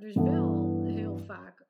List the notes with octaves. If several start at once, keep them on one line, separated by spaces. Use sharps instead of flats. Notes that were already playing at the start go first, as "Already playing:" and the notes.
G2 E3 B3 E4 A4